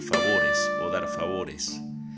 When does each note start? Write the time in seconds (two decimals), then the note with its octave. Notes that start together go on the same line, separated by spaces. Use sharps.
0.13 D5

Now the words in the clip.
favores o dar favores.